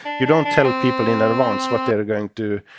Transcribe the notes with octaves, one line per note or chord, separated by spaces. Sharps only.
D4
D4
D4
C4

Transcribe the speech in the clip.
you don't tell people in advance what they're going to,